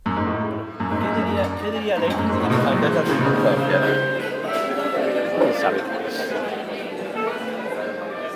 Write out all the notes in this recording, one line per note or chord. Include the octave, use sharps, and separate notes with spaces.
F#2
G#2
A2
F#2
G#2
F#2
F#2
G#2
F#2
F#2
G#2
A2
B2
G#3
F#3
E3
E3
C#3
B2
C#3
D#3
C#3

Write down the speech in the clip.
Bueno, ¿qué diría, qué diría Lenin en- ante esta circunstancia? ¿no? Quem sabe?